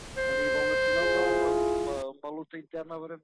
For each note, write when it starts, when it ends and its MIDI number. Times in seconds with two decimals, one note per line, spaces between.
0.17 1.56 72
0.99 1.99 64
0.99 1.99 65
0.99 1.99 68